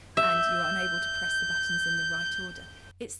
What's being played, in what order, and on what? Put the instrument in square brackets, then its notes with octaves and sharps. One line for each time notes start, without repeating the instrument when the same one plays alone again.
[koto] E5 [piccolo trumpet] G6